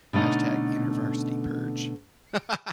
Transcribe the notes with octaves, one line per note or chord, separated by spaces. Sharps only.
B2 D3 A3 C#4 D#4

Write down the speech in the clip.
hashtag InterVarsity Purge.